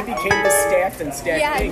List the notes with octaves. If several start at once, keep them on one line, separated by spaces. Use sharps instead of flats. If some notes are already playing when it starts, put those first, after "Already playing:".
C#6
G#4 A4 G#5 B5
D5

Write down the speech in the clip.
it became this stacked and stacked Yeah, thing.